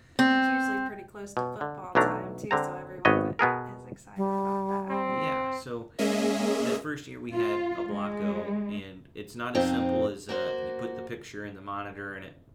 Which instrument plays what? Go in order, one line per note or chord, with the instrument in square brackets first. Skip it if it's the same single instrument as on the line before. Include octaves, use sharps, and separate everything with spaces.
[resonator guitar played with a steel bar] C4
[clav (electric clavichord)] B2
D3
B1 E3 F#3 A3 D4 A#5
D3 C4 A#5
G#1 B3 C#5 D#5
B2 B3 G#4 A#4
[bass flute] G3
[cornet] C4
[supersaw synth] G#3 A#3 C#4 G#4 D#5 E5
[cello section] F4
G#3
[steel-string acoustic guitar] F2 B2 C4 D#4
A#3 F#4 C5